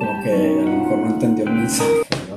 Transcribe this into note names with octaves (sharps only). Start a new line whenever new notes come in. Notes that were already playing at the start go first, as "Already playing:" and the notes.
G4 A5
B2 C#4 D#4
C#4 F4 F#5
D#2
C#2 C4 B4 G5
A#4 D#6